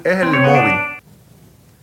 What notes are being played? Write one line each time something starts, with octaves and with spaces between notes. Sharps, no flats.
C4
C#5
B3
D4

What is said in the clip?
es el móvil.